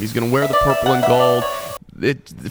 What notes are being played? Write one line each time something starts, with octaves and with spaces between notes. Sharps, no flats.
E5
D5
E5
F#5
E5
D5
C#5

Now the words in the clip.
He's going to wear the purple and gold. It